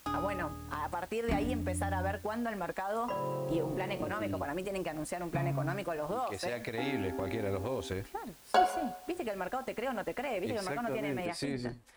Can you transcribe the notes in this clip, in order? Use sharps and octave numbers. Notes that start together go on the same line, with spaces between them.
D#1 D4 G#4
F2 D4
A2 C#3 F#3 C4 D5 E5 B5
C#3
C4 C#4 D#4 G4 F5 G#5
C#5 F5 F#5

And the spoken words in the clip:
Bueno, a partir de ahí empezar a ver cuándo el mercado y un plan económico. Para mí tienen que anunciar un plan económico los dos. que sea ¿eh? creíble cualquiera de los dos, ¿eh? Claro, sí, sí. Viste que el mercado te cree o no te cree, viste que el mercado no tiene media sí.